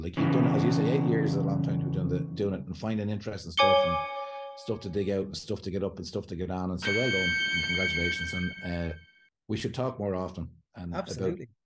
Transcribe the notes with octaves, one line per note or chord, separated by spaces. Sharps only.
C#3 E3
C#5 G#5 D6 C#7 G7
G6 C#7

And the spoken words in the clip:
Like you've done it, as you say, eight years is a long time to be doing the doing it and finding interesting stuff and stuff to dig out and stuff to get up and stuff to get on. And so well done and congratulations. And uh, we should talk more often and Absolutely.